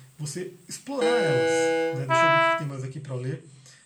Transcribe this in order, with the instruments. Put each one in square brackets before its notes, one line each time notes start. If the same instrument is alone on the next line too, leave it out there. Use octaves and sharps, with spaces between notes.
[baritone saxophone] E3
[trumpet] E4